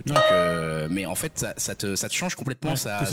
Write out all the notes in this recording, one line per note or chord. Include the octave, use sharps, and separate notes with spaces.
D#5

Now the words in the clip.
Donc, euh, mais en fait, ça, ça te ça te change complètement Ouais, que ce